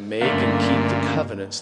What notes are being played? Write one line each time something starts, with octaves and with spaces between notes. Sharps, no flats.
G2 A#2 D3 A3 A#3 C#4 A#4 F5